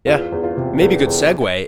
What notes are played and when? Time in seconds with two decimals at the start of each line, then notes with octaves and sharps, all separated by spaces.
0.07 E2 F4
0.32 E2
0.44 F4
0.57 C3
0.81 E2 A4
1.06 E2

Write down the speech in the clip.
Yeah, maybe a good segue.